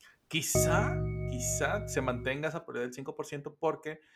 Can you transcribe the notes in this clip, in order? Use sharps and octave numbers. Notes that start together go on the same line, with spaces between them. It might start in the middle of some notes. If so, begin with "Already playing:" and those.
B1 A2 D#3 F#4 D#5 C#7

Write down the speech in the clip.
Quizá, quizá se mantenga esa probabilidad del 5% porque